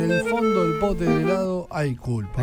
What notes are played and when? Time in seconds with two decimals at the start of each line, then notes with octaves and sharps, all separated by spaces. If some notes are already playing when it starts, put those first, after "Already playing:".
Already playing: A3
0.09 C5
0.25 A#4
0.35 A#4
0.41 A4
1.06 A#3 G4
1.23 G4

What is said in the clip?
el fondo del pote del helado hay culpa.